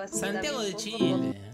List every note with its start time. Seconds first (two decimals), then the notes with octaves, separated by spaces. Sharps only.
0.12 E3 A3 E4
1.00 C3 F#3 C4 E4